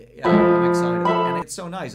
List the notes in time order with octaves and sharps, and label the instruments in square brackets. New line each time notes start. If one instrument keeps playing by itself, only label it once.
[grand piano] F3 [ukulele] A4 E5 B5
[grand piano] G#3
F3
[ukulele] A4 E5 B5